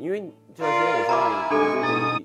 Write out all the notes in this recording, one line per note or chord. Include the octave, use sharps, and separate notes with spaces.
F4 A#4 D5
E4 G#5 A#5 B5 D6
C3 G#3 D4 A4 G#5 C#6
B2 E4 D#6